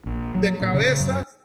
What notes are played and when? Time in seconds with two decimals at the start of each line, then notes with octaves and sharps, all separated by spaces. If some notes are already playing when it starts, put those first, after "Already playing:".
0.06 A#1
0.35 F#3
0.62 A#2
0.74 C#3
1.00 F#2